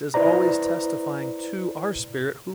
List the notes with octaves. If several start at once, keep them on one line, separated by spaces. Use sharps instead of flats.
E4 B4 C5 D5 A#5